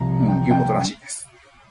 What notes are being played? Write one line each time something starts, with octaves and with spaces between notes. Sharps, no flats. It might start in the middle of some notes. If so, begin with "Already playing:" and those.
Already playing: C2 C3 F3 A#5
G5
G5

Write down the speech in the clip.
うん。ということらしいです。